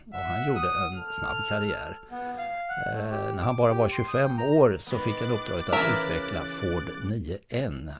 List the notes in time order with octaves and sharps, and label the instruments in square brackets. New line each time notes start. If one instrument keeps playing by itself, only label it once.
[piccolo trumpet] E5 [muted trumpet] F#5
[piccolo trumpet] D#6
[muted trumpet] A4 [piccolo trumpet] F6
[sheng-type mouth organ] B3
F5
F#5
A3
G4
D6
G4
C6
D#6
G5
A#5
[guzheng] D#3 B3 [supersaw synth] D6 F#6 A6
[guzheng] C#3 E3 [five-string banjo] A#4 [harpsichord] E5